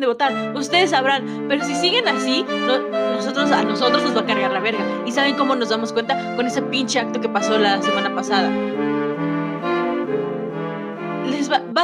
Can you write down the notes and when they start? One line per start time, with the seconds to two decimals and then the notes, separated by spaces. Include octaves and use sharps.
0.25 D3 A3 D4 E5
0.69 D3 G#3 D4 D5
1.15 D3 A3 D4
1.58 F3 B3 D4 F5
2.03 G#3 C4 E5
2.48 G#3 D4 D5
2.92 G#3 C4 E5
3.37 F3 G#3 D4 E5
3.82 F3 B3 D4 D5
4.27 E3 A3 C4 C5
4.72 F3 G#3 B3 D4 C5
5.16 G#3 D4 E5
5.61 D3 A3 D4
6.06 F3 A3 C4 F5
6.50 D3 F3 A3 C4
6.94 F3 A3 D4
7.39 F3 G#3 B3 D4 E5
7.84 G#3 C4 D5
8.28 G#3 C4 G#4
8.73 D3 A3 D4
9.18 E3 G#3 D4
9.62 F3 B3 D4 F4
10.08 D3 F3 A3 C4 G#4
10.52 E3 G#3 D4 G#4
10.96 E3 G#3 D4 F4
11.42 F3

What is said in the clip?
de votar. Ustedes sabrán, pero si siguen así, no, nosotros, a nosotros nos va a cargar la verga. ¿Y saben cómo nos damos cuenta? Con ese pinche acto que pasó la semana pasada. Les va, va